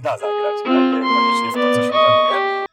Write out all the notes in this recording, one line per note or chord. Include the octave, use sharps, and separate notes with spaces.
G#4
C4 F4
A#3 C6
B3 D5
D#5 C#6
G4